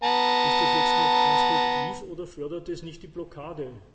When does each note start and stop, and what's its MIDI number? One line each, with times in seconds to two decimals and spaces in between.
0.04 2.00 59
0.04 2.00 81
0.04 2.00 82